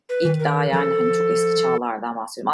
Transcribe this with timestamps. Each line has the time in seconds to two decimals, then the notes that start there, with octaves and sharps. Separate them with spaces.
0.09 B4
0.25 D#3
0.40 A#4
0.72 F3 A4